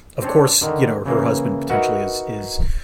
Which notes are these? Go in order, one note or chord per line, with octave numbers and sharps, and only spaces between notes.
C4 D4 C#5
D3 D#3
C#3 E3 A#3
D#4 F#4 A#4 B4 E5 F#5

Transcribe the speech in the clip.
of course, you know, her husband potentially is is